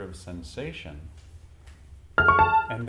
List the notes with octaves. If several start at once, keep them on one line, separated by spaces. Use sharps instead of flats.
F6
C#6
A5